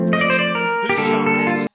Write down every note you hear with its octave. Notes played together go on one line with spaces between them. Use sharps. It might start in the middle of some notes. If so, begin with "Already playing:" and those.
Already playing: F3 A3 C4
D#5
D5
C5
D5
A#4
G4
D3 G3 A#3 A4
A4
F4